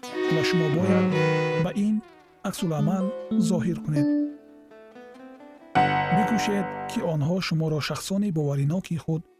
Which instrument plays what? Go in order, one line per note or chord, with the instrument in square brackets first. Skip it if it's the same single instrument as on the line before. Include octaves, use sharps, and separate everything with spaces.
[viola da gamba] D#4 F#4
G#2 F#3
D#3 B4
[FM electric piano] G#3
C5
A3
D4
[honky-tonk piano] G1 F#5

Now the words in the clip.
ва шумо бояд ба ин аксуламал зоҳир кунед. Бикӯшед ки онҳо шуморо шахсони бовариноки худ